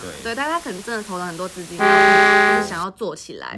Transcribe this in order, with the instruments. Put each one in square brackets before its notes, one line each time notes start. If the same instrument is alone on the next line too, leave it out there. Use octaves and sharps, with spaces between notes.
[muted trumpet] G#3 [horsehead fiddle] G4